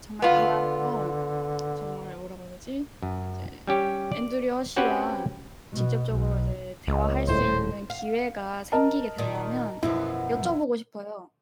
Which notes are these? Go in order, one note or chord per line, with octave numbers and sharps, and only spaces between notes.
D3 B3 F4
F#2
G3 C#4 G4 C#5
D5
C4 C#4 F#4 G4 B4 F#5
B2
B1
C#2
D#1 A2 C5
F5
A#4 D#5 A5
A#2 D#3
F#2 B2 F3 E4